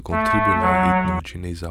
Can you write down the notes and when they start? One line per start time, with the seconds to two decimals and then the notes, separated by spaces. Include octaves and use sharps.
0.11 A3
0.61 F#3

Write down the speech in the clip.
contribuie la etnogeneza